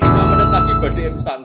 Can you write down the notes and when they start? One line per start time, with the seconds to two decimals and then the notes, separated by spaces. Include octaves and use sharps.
0.02 A1 E2 B2 D3 E6